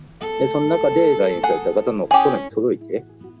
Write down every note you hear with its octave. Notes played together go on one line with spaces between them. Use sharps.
A4
G#4 F#5
C#4 G4 G#4